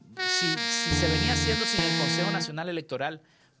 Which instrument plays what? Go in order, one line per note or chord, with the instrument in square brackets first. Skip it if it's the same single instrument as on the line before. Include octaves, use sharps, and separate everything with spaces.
[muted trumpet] F#4
A#3
[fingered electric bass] E2 D3
E3